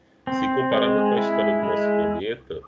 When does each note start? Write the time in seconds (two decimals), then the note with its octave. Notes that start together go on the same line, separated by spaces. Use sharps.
0.27 C4
0.72 G#3
1.17 E4
1.63 G#3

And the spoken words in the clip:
Se comparada com a história do nosso planeta,